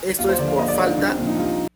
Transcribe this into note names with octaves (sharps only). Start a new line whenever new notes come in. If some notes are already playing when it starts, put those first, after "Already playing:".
D#2 F4
C5
D3 F3 D5
F5
D#2 D#5
D5
D3 F3 F4
D#4
C2 D4
C4
A#2 F3 D4
D#4
C2 F4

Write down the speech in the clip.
esto es por falta